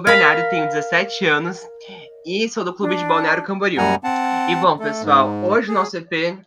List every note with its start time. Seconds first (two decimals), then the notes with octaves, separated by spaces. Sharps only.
0.07 A#4 F5 B5
2.81 D4
3.78 F#2 G3 F#5 G#5 A#5
4.04 C4 F#5 A5
4.79 A3 A4
5.02 G#2
5.68 G#4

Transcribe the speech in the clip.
Bernardo, tenho 17 anos e sou do Clube de Balneário Camboriú. E bom, pessoal, hoje o nosso EP